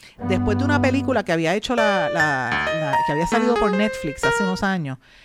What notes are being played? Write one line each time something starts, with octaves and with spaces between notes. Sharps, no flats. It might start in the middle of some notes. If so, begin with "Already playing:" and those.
G2 B3
D5
A6
D2
D#5
A#5
A3
G#4
C5
A#4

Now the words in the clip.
después de una película que había hecho la, que había salido por Netflix hace unos años,